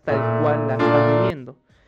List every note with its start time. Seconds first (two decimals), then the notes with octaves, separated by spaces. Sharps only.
0.10 A#2 A3 E4
0.79 A#2 A3 D4 F4